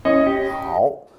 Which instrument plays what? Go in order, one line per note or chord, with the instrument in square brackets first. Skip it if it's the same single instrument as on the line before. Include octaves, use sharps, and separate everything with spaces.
[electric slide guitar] C#4 [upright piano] D#5
[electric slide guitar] G4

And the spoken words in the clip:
好，